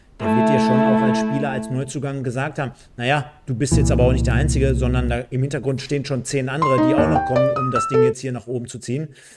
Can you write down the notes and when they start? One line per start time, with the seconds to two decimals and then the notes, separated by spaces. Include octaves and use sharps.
0.20 A3 E4
3.72 C2 A#2 E3
6.62 C6
6.78 D#4
6.98 D#2
7.16 G5
7.36 D5
7.56 D#6
7.75 E6
7.94 A4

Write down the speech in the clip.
der wird dir schon auch als Spieler, als Neuzugang gesagt haben, naja, du bist jetzt aber auch nicht der Einzige, sondern im Hintergrund stehen schon zehn andere, die auch noch kommen, um das Ding jetzt hier nach oben zu ziehen.